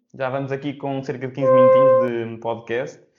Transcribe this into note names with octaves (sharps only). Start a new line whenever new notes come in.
C5